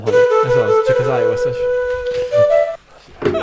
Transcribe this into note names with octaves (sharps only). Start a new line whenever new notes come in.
A4
B4
A4
B4
A4
C5
B4
A4
B4
B4
D5
E5